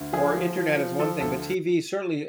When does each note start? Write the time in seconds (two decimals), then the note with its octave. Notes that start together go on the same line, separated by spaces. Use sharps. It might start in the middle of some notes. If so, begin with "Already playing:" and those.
Already playing: D2
0.13 F3 G#4
0.34 F3
0.57 F3
0.78 F3
0.99 F3 A4
1.21 D2 A4